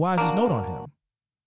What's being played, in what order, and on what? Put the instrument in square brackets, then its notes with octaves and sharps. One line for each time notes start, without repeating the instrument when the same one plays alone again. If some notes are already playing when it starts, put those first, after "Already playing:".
[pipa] A#3 D4 F#4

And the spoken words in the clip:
why is this note on him?